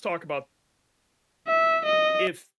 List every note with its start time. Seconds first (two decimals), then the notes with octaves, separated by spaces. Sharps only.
1.48 E5
1.86 D#5